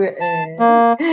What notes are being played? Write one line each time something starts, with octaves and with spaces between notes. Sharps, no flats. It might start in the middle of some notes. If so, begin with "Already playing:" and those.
A5
A#3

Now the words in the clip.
É...